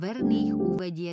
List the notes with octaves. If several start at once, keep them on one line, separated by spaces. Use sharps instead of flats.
D2 D3 G3 C4 G4
D3 G3 C4 G4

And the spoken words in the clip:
verných uvedie